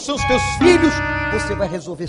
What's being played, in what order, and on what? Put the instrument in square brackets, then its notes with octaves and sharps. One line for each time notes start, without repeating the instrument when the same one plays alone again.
[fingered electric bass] G1 C2 F#2 [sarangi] G#5 [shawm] C#6
[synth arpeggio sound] C4 [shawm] D4 [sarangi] D#4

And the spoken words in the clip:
são os teus filhos, você vai resolver